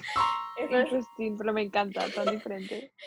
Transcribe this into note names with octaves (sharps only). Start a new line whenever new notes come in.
A#5 C6 C#6 E6